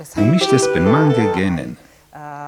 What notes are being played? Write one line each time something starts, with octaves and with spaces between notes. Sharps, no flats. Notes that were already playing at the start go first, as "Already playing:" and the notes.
E4
G4
B4
A4
A4